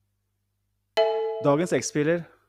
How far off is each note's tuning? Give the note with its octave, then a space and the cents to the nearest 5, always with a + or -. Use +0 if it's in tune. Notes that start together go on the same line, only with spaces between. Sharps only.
A4 +15 E5 -5 G#5 +20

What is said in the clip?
Dagens X-spiller